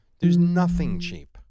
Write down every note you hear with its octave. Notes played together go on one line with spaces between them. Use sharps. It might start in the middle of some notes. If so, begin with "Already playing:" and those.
F3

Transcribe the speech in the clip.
There's nothing cheap.